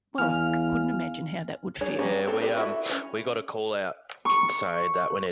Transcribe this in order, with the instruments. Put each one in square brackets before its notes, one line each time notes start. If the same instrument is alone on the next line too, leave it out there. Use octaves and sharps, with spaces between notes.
[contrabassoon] E2 [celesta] F5 G#5 [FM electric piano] F6
[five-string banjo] G3 D4 G#4 C#5 D5
G3 A#3 C#4 G#4 G5
B3 C4 A4 A#4 G5
G4 B4 D5
E4 F#4 A4 E5
C#4
[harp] C#6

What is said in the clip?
well, couldn't imagine how that would feel. Yeah, we um we got a call out saying that we need